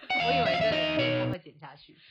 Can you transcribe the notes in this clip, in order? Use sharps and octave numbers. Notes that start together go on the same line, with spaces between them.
F#5
E2 F5
E2 E5
F5
E5
D#4 D#5
B2 C#5